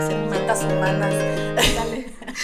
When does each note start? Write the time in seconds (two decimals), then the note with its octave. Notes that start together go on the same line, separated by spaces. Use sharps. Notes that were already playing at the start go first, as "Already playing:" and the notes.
Already playing: D#3 A#4
0.10 A#3
0.35 G3 C5
0.60 D#3
0.69 C#5
0.86 D#3 C5
1.03 C#5
1.11 G#3
1.20 C5
1.37 G#3
1.62 G#3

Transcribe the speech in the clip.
servilletas humanas. Dale,